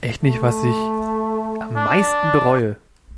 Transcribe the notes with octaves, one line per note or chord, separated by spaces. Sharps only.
A3
D4